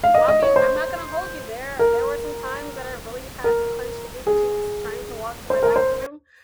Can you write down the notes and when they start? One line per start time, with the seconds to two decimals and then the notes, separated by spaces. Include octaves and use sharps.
0.04 F5
0.14 D#5
0.28 D#5
0.42 C#5
0.56 C5
1.79 A#4
3.44 A#4
4.27 G#4
5.50 C5
5.63 A#4
5.76 C5